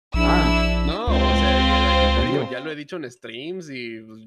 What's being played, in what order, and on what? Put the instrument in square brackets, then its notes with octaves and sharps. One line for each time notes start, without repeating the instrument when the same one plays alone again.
[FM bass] A#1 [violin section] D4 E4 E6
[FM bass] C#2 [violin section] C4 F4 C5